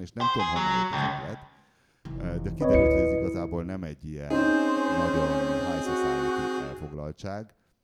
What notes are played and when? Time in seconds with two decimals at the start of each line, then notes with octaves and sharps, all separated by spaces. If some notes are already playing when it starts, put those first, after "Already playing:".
0.21 C5
0.40 G#4
0.56 F#3
0.93 C#2
2.05 F1 E3
2.61 C4 B4 C#5 D#5
2.74 D2 A2 E4 C#7
4.30 C4 C#4 D#4 G#4 C5
5.84 F#4